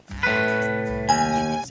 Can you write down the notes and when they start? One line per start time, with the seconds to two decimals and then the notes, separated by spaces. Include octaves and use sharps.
0.23 A2 B4
1.09 D#2 G#5